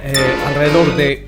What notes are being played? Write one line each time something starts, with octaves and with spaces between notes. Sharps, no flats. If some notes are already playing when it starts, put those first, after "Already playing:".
D2 D#3 G#3 C#4 F4 A4 B4 A6
D3 D#3 F3 D#4 A4 B4 D#6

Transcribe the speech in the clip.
eh, alrededor de